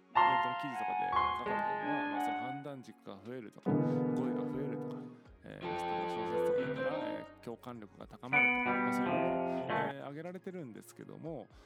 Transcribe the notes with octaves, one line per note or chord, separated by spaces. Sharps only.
F5 A5 A#5 C6
F#5 G#5
C6 C#6
G#3 A5
D4 G#5
F#5
B2 D3 E3 G#3 A#3 B3
F3 A4 G5
B4
D2 C3
C4 C5
D4 D#4
B3 C#7 D7
B2 G3
F2 C3 F3
A#2 G#3 A3